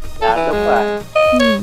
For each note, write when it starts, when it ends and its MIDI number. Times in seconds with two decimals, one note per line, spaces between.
0.22 0.31 69
0.36 0.49 52
0.52 0.97 56
1.16 1.37 75
1.40 1.55 73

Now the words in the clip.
dạ đúng rồi Ừ.